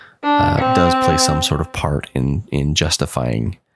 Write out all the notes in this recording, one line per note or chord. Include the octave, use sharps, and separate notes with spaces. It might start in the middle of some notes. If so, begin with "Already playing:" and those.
D4
C4